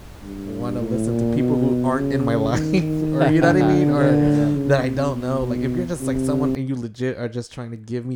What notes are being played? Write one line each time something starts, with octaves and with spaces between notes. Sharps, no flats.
G2
A2
A#2
B2
C#3
D#3
D#3
D3
D3
C#3
C3
B2
B2
C3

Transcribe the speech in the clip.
want to listen to people who aren't in my life, or you know what I mean, or Yeah, yeah, yeah. that I don't know. Like if you're just like someone and you legit are just trying to give me